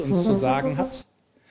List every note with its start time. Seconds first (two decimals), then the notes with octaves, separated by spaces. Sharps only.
0.10 G3
0.15 F3
0.25 A3
0.31 G3
0.46 C4
0.62 C4
0.78 C4